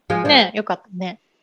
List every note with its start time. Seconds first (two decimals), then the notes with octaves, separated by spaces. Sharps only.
0.10 F3 G#3
0.25 F3 G#3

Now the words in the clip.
ねよかったね。